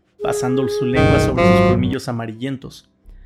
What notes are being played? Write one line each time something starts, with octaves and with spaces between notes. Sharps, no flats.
G#4
F#1 C2 B2 D#3
G#1 F#2 F3 F#3 F#4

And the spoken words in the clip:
pasando su lengua sobre sus colmillos amarillentos,